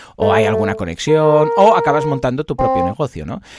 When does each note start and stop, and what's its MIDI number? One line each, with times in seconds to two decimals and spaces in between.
0.21 0.80 57
1.08 2.17 70
2.59 2.88 60